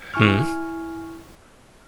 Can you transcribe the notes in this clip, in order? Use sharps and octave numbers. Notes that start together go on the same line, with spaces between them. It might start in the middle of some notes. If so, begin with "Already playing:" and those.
E4 G#5 C#6 F6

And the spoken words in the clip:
Mm.